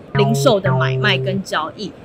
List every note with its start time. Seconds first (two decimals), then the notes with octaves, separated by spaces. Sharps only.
0.15 C#3
0.66 C3